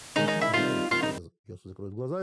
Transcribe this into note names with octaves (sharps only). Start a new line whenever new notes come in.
D#3 G#3 C#4 D#4
D#4
E4
D#3 G3 C4 F4
D#3 G3 C4 F4
D#4